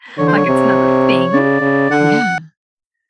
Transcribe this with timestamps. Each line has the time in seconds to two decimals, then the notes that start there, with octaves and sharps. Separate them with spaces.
0.18 D3 C#5
0.27 C5
0.37 C#5
0.47 C3
1.33 C#3 D5
1.61 C#3
1.90 D3 F#5